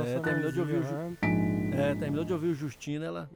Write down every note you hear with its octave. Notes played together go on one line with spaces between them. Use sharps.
F#6 A6
A#1 G#2 G#5 B6 D7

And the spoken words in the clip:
É, terminou de ouvir o. É, terminou de ouvir o Justino, ela.